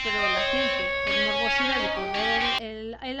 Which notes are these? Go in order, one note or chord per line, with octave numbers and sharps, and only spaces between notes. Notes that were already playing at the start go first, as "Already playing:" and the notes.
Already playing: C4
D#5
C#5
C#4
C5
D#4
G4
C#4
C4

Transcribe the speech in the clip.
pero la gente, por morbosidad y por ver el,